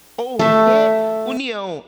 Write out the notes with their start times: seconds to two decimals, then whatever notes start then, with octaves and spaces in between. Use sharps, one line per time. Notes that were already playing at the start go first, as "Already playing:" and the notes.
0.39 A3 E5